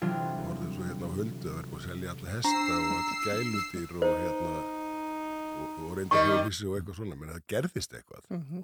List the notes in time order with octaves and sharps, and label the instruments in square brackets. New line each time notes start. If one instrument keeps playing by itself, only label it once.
[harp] G1 C3 E3 F#3 D4 F4
[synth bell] D4 [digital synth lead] A#5 [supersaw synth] E6 C7
[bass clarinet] D#4 [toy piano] C5
[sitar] D#3 G3 [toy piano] C#6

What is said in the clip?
og horfðið svo hérna á höldu að vera búið að selja alla hesta og all gæludýr og hérna og, og reyndar hjólísi og eitthvað svona, menn það gerðist eitthvað Mhm.